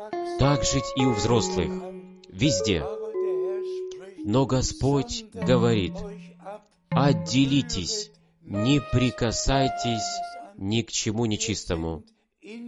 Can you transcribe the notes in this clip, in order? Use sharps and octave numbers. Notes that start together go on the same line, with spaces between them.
F4
C#5
G#4
F#3
C#5
A4
F#4
D#4
F3
E3
D#5
F5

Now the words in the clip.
также и у взрослых, везде. Но Господь говорит, отделитесь, не прикасайтесь ни к чему нечистому.